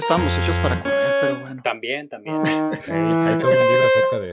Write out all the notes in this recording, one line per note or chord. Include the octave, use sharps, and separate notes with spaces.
A#4
F2
C#4
D#3
E3
C5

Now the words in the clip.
estábamos hechos para correr, pero bueno, También, también. Hay todo un libro acerca de